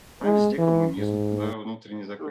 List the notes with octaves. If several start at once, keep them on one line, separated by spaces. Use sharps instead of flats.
G#3
E3
G#2